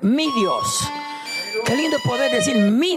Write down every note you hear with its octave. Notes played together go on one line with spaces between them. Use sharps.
C#6
D4
D7
B5
D#5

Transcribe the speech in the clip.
mi Dios. Qué lindo poder decir, mi